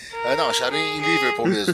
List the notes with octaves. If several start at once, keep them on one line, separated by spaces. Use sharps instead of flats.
A#4
G#4
G#4